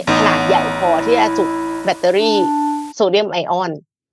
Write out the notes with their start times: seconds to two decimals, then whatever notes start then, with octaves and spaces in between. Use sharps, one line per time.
0.07 A1 B3 D#4
0.83 E4
2.18 D4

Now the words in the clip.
ขนาดใหญ่พอที่จะจุแบตเตอรี่โซเดียมไอออน